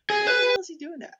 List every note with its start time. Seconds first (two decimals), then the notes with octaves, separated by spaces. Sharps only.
0.10 G#4
0.27 B4